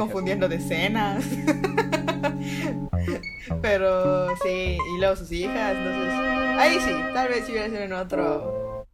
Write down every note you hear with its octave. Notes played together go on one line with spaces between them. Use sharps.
C#3 F#3 C#4 D4
F2
F3
C#7
E2
D3
B5
C#5
D2
C6
B1
C4 D#5
D3 E4
A2 C5